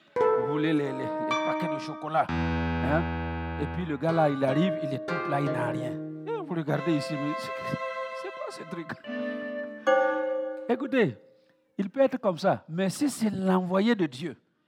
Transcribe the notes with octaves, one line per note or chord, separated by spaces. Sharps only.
A4 B4
D#4
D6
E2
G4 G#4 C#5 F#5
D#4 C#5
F4 G4 G#4 C5
D#3
C5 E5
A3 B3 D4 D5
D#4 C5 C#5 G5 D6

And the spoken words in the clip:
Vous voulez les, paquets de chocolat. Hein? Et puis le gars là, il arrive, il est tout plat, il n'a rien. vous regardez ici, c'est quoi ce truc? Écoutez, il peut être comme ça, mais si c'est l'envoyé de Dieu,